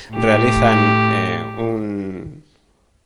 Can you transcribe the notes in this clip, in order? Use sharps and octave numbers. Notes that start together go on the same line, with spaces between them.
A2 G4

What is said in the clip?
realizan eh, un,